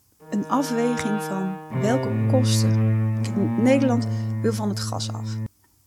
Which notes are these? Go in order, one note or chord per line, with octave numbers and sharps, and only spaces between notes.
D#3
C3
A2
A#2
A2
A2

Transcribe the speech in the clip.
een afweging van welke kosten. Nederland wil van het gas af.